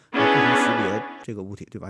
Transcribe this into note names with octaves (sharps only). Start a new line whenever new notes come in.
B3 C#4 D4 E4 G#4 B4